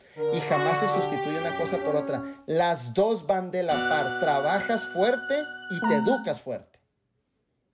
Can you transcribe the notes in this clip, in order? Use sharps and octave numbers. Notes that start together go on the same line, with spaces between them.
D3 A#4
F#4
G4
F#2 C#4
C#4
B2 D5 F#5 F#6
A3 A#5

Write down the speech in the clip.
Y jamás se sustituye una cosa por otra. Las dos van de la par. Trabajas fuerte y te educas fuerte.